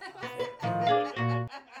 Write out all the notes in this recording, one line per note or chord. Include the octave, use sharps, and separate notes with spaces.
B3
B4
A2 D#3 F3
D4 G#4 F5
A#2 F#4